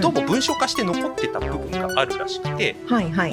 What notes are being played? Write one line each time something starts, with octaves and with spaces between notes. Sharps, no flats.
C#4
F#6
B5
C#6
C4
A4
C#2
F#3
F#6
G4
D3